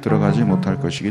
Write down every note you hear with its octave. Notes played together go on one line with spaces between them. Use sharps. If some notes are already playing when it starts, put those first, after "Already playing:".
D#3
C#3
F#3
C#3